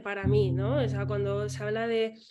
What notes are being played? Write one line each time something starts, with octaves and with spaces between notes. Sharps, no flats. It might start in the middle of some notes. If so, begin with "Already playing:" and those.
F#2 C3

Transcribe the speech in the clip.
para mí, ¿no? O sea, cuando se habla de